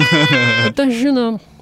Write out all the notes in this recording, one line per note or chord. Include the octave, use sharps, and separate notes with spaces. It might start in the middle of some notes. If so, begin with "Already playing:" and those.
B4
C5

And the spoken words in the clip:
呃 但是呢，